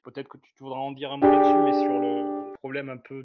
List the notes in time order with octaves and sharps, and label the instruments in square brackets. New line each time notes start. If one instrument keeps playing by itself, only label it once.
[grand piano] D4 G4 G#4